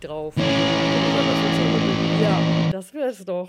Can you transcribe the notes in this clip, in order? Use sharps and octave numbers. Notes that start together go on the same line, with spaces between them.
E3 C#4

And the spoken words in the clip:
drauf. Könnte sein, dass wir uns da über den Weg laufen. Ja, das wäre es doch.